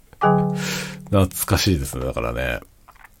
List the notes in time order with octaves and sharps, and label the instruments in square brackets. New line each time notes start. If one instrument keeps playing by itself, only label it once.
[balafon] D3 F#3 G#4 G5 G#5 D6